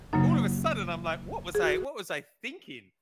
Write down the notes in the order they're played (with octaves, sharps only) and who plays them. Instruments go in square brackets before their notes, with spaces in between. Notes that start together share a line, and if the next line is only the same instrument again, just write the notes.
[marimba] F#2 C#3 F#3 A#3 D#4
G#4
F#4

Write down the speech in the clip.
All of a sudden, I'm like, what was I? What was I thinking?